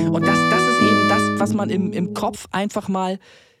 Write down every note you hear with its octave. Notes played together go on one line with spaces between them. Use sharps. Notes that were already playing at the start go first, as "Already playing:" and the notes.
Already playing: G#2 E3
B3 D5
F#4
G#2
G#4
A2
G#3